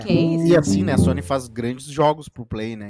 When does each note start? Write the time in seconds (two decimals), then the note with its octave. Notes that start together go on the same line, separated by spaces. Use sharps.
0.09 F3
0.14 E3
0.46 D3
0.67 G2
0.77 G2
0.88 G2
0.98 F2